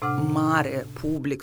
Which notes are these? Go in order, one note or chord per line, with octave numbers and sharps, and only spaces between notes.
A2 C3 D4 F#5 D6 F6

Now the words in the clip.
mare, public,